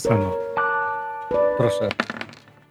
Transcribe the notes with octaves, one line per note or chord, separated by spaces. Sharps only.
A#4 C#5
A5 D6 F#6
B4 D5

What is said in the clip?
samo. Proszę.